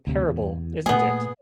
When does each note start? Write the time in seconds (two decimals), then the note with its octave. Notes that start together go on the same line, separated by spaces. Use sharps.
0.07 D2 C3
0.25 E2
0.86 A#2 A3 B3 G#4